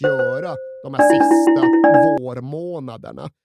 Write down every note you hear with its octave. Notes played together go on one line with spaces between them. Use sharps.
C5
C5
D4 D5
E4
D4
E4
E4
E4
E4
D4 D5
D4 D5